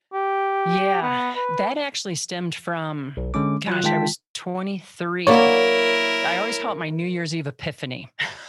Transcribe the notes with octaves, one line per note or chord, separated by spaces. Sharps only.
G4
B3
B4
B1
D3 G#3 C#4 D6
F#3 F4 F#6
D#3 G#3 F4 G5 A5 B6
F#3 A#3 E4 A#4 C#5 D5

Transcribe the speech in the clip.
Yeah, that actually stemmed from, gosh, I was 23. I always call it my New Year's Eve epiphany